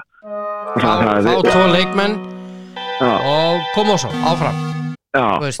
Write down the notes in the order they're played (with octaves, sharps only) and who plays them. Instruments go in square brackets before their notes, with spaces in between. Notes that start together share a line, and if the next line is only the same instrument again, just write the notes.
[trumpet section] G#3 D#5
A4 C5 F#5 D6
[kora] F#3 B3 D#5
[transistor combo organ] B4 G5 A5
[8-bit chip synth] D#3 B3